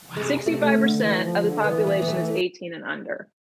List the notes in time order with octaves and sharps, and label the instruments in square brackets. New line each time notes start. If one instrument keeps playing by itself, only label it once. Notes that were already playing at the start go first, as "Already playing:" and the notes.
[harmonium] C3 [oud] G#3
[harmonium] C3 [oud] A3
[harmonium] D3
E3
F3
D3
[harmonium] E3 [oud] B3
[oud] B3
B3
A3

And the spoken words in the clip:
Wow. 65% of the population is 18 and under.